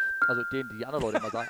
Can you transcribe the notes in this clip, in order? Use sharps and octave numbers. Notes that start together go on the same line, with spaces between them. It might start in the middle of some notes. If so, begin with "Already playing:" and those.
Already playing: G6
F6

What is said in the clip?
also den, die anderen Leute immer sagen.